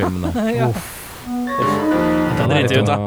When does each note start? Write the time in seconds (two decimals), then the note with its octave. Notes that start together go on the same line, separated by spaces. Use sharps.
1.24 B3
1.47 C#5 A6 A#6
1.61 G2 D3 G#3
1.79 D#4 B5
1.91 D#2 F3 F#6
2.26 D3